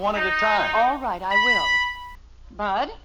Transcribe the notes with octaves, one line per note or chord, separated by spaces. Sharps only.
D#4
B5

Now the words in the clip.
one at a time? All right, I will. Bud,